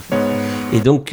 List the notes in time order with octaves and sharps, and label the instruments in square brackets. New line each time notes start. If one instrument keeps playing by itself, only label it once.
[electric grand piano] G#2 G#3 B3 C#5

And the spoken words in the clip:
fait. Et donc